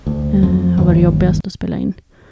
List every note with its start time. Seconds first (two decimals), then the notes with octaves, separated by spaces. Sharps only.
0.06 D2
0.43 F2
0.77 G1 D#2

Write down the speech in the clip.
eh, har varit jobbigast att spela in.